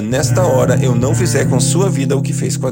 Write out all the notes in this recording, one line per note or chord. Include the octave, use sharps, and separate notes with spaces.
C3
A#2 D3
C3 E3
A#2 D3
C3 E3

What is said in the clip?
nesta hora, eu não fizer com sua vida o que fez com a